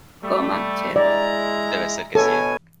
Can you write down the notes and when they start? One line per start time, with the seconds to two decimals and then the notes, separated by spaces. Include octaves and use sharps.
0.22 G3 A3
0.96 G#3 E4 D5 A#5
2.15 B2 A4 C#5 G#5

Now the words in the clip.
Coma, cheddar. Debe ser que sí.